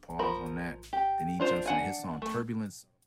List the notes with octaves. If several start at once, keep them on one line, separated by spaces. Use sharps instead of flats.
F3 A#4 B5
G4
D4 F4 C5
D4 F#5 G#5
A3